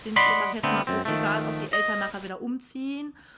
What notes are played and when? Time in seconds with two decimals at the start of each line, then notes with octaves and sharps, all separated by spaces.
0.16 D5 D#5 F#5 B5 C6
0.63 D3 A3 B3 C4
0.87 F#2 C4
1.05 D#3 F3 A3
1.73 D#5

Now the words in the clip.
sind. Ich Genau. sage jetzt mal grob, egal ob die Eltern nachher wieder umziehen